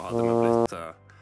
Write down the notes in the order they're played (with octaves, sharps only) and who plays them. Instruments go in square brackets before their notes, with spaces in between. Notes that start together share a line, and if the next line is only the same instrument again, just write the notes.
[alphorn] A#2